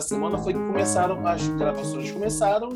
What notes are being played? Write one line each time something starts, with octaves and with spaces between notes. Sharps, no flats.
G#3
A1
G#3
G#2 C#5
A1
G#2
D#3
G#3 C#5
D#3
G#3
D#3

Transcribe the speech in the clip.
semana foi que começaram, as gravações começaram